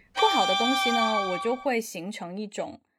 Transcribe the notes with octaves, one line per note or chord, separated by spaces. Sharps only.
G5 D6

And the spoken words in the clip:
不好的东西呢，我就会形成一种